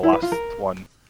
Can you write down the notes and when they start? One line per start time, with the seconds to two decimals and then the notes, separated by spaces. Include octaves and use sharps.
0.03 E4
0.13 B4
0.22 F4
0.32 A#4